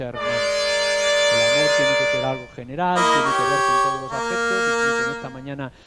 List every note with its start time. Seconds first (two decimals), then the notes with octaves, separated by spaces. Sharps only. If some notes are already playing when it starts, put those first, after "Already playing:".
0.15 G#3 A#4 D5
2.96 A#3 E4 D#5
3.25 G4 C#5
4.10 A#3